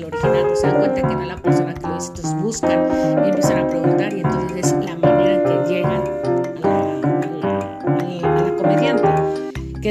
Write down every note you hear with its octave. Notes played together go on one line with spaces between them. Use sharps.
A#4
D2 G#4 C5
G#4 C5
D3 F3 G4 A#4
D4
C4
D2
D3 F3
F2
D#3
F2 C4 D#4
C4 D#4
D#3
A#3 D4
D4
D2 C4 D#4
D3 F3
D2
D3 F3
D2 D4 F4
C3 F3
D2
C3 F3
G2 D#4 G4
D3 F3
G2
D3 F3
D#2 F4 G#4
D#3 D4 F4
A#4
G#4
D#2 D#4 G4